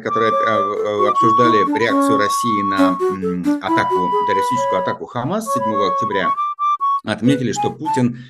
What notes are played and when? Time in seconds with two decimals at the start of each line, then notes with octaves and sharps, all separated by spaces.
0.09 D6
0.31 C#5
0.54 C#5
0.76 A4
0.98 F#4 C#6
1.07 D6
1.15 C#6
1.21 E4
1.43 E4
1.66 D4
1.72 A5
1.80 B5
1.88 C#4 C#6
2.77 C#4
3.00 F#4
3.22 A4
3.44 D4
3.68 E4 B5
3.90 F#4
4.12 G#4
4.35 B4
4.56 C#5
5.46 C#5 C#6
5.60 B5
5.74 C#6
6.11 B5
6.23 C#6
6.37 D6
6.59 D6
6.81 C#6
7.25 B4
7.56 G#5
7.86 A5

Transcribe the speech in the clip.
которые э, э, обсуждали реакцию России на атаку, террористическую атаку Хамас 7 октября, отметили, что Путин